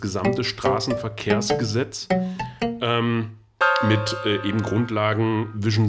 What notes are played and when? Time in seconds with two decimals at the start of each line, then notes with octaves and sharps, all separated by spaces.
0.25 G3
0.66 C3
0.91 D5
1.30 G#3
1.50 D3
2.11 F#3
2.40 A5
2.62 A#3
3.61 C5 C#5 A5 D#6 F6 G6